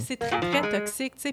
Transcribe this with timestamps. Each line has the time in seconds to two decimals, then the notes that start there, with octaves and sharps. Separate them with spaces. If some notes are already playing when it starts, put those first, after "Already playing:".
0.21 A#3
0.31 A#2
0.42 F3
0.52 F#2
0.63 G#3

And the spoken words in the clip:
c'est très, très toxique, tu sais.